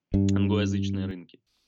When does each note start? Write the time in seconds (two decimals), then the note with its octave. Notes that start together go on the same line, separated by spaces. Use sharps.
0.14 G2